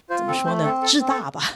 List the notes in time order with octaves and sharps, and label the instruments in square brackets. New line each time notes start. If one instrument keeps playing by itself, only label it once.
[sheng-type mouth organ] F4 C5
C4 A4
A3 C5
C4 A4
A4
C4
A4